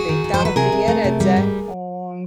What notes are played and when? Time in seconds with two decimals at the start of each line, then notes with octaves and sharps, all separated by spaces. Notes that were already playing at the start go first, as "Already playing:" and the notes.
Already playing: F#4 G#4
0.09 D#3
0.24 D#3
0.34 C5
0.40 F#3 B4
0.56 C3 G#4 A#4
0.72 C3
0.88 A3
1.04 C3
1.20 G3
1.36 G#2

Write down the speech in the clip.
bija tava pieredze un